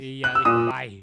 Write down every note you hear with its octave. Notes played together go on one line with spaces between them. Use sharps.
F#6
E6
A#2 D#6